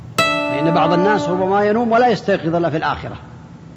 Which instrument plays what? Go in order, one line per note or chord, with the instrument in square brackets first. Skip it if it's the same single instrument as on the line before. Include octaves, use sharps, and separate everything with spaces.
[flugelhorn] D4 [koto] E5